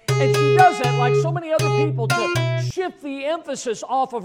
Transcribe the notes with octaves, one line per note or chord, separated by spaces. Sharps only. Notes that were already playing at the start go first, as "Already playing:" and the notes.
C3 G#4
G#4
G#4
C#3 G#4
C3 G#4
F4
B2 E4